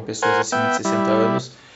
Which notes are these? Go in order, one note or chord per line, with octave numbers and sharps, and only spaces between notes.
A#4 C5 F#5 G#5
B3 E5 G5
G3 E4